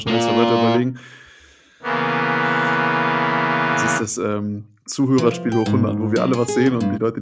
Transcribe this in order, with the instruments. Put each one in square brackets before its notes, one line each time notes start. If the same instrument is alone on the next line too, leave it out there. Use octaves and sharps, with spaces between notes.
[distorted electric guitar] A#3 F4
[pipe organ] C#3 E3 A#3 B3
[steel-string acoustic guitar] E3
F3
G5
G#2
F#3
G#4
G#4
E2
G2